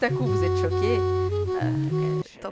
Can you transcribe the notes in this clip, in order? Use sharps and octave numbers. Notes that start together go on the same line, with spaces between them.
C#3 F#4
C#3
G#2 F#4
F#2
F#4
G#4
F#4
B2 D#4
C#3
D#3 F#4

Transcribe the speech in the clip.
à coup vous êtes choqué, euh, tant